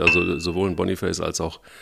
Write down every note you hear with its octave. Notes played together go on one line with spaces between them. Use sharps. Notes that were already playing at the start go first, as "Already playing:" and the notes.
E7